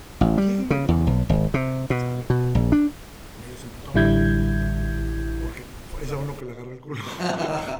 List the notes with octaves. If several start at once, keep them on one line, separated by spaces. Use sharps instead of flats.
A1
G3
C#3
E2
B1
G#1
C3
B2
B2
A#1
D4
A1 D3 G3 E4 G6 G#6